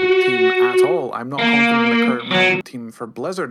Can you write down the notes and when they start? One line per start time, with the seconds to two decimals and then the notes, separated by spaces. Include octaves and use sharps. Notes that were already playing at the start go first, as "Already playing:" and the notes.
Already playing: F#4
1.39 A#3
2.31 F#3